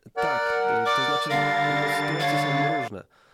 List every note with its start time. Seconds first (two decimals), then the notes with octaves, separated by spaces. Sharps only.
0.17 A#4 D5 F#5
0.86 D5 D6
1.30 D3 G3 A#4 F5 A6
2.21 C#5 F5